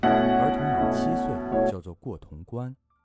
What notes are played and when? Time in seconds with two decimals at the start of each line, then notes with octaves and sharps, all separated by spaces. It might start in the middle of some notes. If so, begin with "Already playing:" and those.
0.03 B2 A3 C#4 E4 F#5
0.77 B2 A3 C#4 E4
1.51 B2 A3 E4 C#5